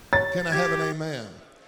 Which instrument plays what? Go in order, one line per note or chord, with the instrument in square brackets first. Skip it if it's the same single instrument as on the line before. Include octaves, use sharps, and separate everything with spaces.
[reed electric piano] C#5 [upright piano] A6
[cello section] G4 [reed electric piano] G#6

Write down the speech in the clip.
Can I have an amen?